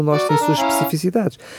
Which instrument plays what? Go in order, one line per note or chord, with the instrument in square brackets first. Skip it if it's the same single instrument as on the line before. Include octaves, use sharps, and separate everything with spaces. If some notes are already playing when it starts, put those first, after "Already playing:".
[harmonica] F#4 D5
[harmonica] A4 A#4 [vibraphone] A#5
[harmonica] D4
C#4 E4 F5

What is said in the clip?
de nós tem as suas especificidades.